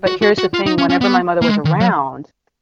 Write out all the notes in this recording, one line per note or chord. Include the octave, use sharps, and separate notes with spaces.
F#4
F#4
F#4
F4
D#4
C#4
C#4
B3
A#3
G#3
D#3
F#3